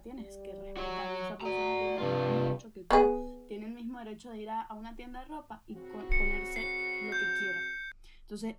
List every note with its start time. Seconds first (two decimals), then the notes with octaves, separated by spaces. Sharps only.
0.17 G3
0.77 F#4 C#5
1.41 F#4 D5 A#5
1.98 G2 C3 F4
2.91 B3 G#4
5.72 C#3 C4 F#4
6.12 C#7
6.56 C7
7.12 G6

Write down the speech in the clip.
tienes que respetar y esa persona tiene los mismos derechos que tú. Tiene el mismo derecho de ir a, una tienda de ropa y ponerse lo que quiera. Entonces